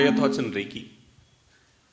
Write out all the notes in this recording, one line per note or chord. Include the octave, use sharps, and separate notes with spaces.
C4
A3
C4
G#4